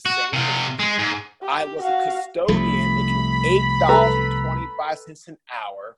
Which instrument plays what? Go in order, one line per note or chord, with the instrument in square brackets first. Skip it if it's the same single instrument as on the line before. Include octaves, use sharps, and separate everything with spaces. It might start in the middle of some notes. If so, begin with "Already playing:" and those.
[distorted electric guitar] F#4
C3 F4
G#3
G#2
[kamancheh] G4
F#4 F5
[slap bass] C2 F3 A3 [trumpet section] B5
[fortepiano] A4 B4 A#5